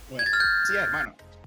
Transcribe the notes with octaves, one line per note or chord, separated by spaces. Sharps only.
G#6
A6
F6
G6